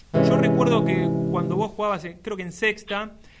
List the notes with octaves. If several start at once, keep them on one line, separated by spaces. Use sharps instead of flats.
G#2 C3 E3 G#3 C4 C#4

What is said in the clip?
Yo recuerdo que cuando vos jugabas, eh, creo que en sexta,